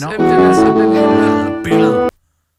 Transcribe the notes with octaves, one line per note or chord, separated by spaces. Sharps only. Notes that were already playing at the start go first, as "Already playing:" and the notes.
E2 F#4
F#2
A2
A2
D4
A2 B3